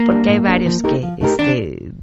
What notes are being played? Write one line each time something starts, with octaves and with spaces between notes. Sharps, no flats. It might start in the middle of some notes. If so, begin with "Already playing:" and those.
Already playing: A#3
G3 D4
A2
G3 D4
F3
A3 D#4 G4 A#4
F3
A3 D#4 G4 A#4
D#3 D4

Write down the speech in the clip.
porque hay varios que, este,